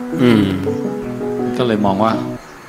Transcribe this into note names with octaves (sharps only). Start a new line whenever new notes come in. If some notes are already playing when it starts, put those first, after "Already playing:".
Already playing: B3 B4
E3
C#3
C#3
B3 A4
G#3 G#4
B2
B2 G#4
B3 F#4
G#3
B2 E4
B2
B2 D#4